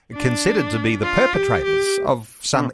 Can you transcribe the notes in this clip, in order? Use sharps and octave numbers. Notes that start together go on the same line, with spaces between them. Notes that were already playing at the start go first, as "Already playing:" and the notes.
D4
F4
G4
G4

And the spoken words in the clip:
considered to be the perpetrators of some mm.